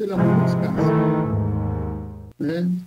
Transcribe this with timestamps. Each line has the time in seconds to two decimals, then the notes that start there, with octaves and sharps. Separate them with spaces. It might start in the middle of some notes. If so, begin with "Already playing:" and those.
0.16 G#2 C3 E3 F3 G#3
0.75 D#3 E3 A3
1.27 D#2 G#2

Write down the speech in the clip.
é muito escassa. Né?